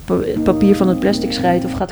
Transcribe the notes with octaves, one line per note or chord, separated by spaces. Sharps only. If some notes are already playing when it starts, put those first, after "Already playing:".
A#2
A#3 D#4
A#2
G#3 C4
A#2 A#3
A#2 C4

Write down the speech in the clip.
pa het, papier van het plastic scheidt of gaat